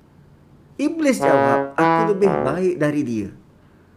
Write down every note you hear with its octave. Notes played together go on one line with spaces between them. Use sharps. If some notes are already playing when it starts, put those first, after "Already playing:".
C#3
E3
D2